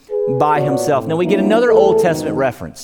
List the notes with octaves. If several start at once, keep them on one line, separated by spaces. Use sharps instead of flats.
G#4 B4
A#2 B3 F#4 C#5 D5
A2 C4
F#3 A#3 B3 C#4 D4 E4
E2 A3 G#4 A4
F2 G#2 B2 D#3 G#3 D#4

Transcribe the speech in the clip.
by himself. Now we get another Old Testament reference.